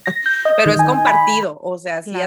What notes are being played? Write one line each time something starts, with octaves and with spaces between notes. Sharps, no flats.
A#6
G6
D#5
D#3
G#5
B5